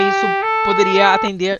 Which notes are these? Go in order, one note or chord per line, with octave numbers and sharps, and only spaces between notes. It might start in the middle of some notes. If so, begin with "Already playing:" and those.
Already playing: G4
A4
A4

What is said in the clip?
isso poderia atender